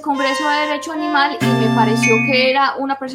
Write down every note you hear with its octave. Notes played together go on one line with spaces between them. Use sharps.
C5 A#5
F4
C3 A#3 A5
C#7 D#7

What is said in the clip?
Congreso de Derecho Animal y me pareció que era una,